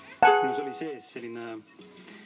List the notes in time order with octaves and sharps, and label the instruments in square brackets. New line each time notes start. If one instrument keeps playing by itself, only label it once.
[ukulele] G#4 G#5 A5 [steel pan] F#5